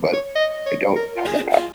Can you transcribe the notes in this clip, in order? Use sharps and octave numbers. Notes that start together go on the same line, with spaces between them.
C#5
D#5
C#5
A#4
F4
G#4
F4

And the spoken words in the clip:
But I don't have that